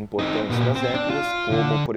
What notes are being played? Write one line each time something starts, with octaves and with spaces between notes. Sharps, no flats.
C4 D#4
A#2 B3
C4
D4
F4
D3